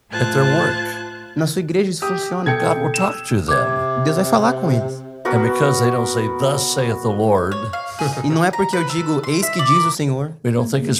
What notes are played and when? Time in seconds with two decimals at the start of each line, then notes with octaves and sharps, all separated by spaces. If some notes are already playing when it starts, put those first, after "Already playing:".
0.12 A2 F4 C5 A5 F#6 G#6
2.02 G4 D#6
2.46 B2 A4 G5 G#6 C#7
2.94 E6 E7
3.48 C3 D6 G#6
5.25 B3 F#4 A#4 B4
7.52 C#5
7.73 F5
7.99 G#4
8.12 D#4
8.53 A#5
8.73 B4
8.90 A4
9.23 C6
9.43 E5
9.59 D5
9.76 A#4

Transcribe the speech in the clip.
at their work, Na sua igreja isso funciona. God will talk to them. Deus vai falar com eles. And because they don't say, Thus saith the Lord, E não é porque eu digo, eis que diz o Senhor, we don't think it's